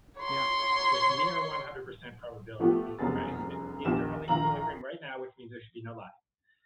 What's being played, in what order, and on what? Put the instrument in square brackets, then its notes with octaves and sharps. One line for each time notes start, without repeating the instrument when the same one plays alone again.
[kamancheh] C#5 C6
[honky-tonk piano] F3 A3 B3 G4
F1 F#2 G3 B3 G#4 A6
A#1 E2 B3 G4 E7
A#1 D#3 E3 F5 A#5 F#7